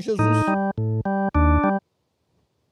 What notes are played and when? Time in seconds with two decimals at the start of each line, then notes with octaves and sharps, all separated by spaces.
0.19 A2 D#4
0.48 G3
0.78 A2
1.05 G3
1.35 D#2 D4
1.64 G3